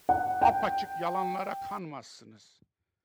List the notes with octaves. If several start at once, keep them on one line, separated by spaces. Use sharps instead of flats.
F#5
G5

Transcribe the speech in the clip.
Apaçık yalanlara kanmazsınız.